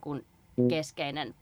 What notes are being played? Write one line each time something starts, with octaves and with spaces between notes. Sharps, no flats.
B2